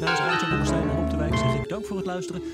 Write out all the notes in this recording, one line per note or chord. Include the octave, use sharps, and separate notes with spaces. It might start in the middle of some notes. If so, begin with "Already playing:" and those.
A#4 C5 F#5 G5 F6 G#6
A5 D#6 E6 F#6 G6 A#6
C#2 D#3 G#3
E3 G#3 A3 C#4 E4
D#2 A3
B1 A2 C3 A3 C6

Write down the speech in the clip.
Namens Arend-Jan Boekenstein en Rob de Wijk zeg ik dank voor het luisteren.